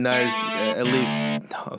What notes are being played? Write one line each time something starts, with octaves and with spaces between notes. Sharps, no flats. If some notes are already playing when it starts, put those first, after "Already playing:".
A3
D2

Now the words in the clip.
Niners, uh, at least, oh